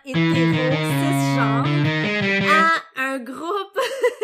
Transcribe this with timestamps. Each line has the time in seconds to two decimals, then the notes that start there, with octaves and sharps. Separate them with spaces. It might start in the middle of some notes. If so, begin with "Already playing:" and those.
0.15 E3
0.35 E3
0.53 D#3
0.71 D#3
0.91 C#3
1.65 D3
1.85 D#3
2.04 G#3
2.22 G3
2.41 G3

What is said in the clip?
hétéros cisgenres à un groupe